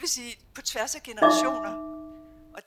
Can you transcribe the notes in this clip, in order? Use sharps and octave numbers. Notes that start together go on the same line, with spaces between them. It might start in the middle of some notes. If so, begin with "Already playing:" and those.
D#4 E5 D6